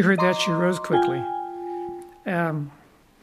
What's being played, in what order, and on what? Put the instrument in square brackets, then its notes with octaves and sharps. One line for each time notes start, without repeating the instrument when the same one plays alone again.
[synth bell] D#5 A#5 C6 D6
F4 G5 G#5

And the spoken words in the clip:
heard that, she rose quickly. Um,